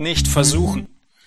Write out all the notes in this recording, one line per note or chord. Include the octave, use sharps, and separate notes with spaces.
C#2
D3
E2
G3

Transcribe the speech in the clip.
nicht versuchen.